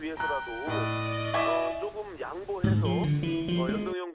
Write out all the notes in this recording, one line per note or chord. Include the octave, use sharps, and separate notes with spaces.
G5 A#5 F#6
A2 D5 D#5
E4 G#5 C#6 D6
G#2
F3
D3
E3
F3
G#3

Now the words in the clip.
위해서라도 어, 조금 양보해서 어, 연동형